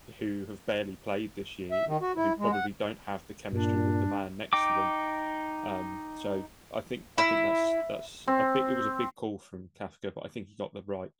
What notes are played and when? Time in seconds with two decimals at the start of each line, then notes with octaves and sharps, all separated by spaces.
1.71 E5
1.88 D#3
2.02 F#4
2.16 E4
2.39 G#3
2.52 F#5
3.53 G2 A#2 D4
4.53 D#4 G5 D6
7.18 E4
8.27 C4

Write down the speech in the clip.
who have barely played this year, who probably don't have the chemistry with the man next to them. Um, so I think I think that's that's a bit. It was a big call from Kafka, but I think he got the right.